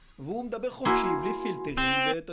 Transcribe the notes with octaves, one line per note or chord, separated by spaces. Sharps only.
A#3 E4 F#4 G#5 C6
C4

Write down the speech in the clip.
והוא מדבר חופשי, בלי פילטרים, ואתה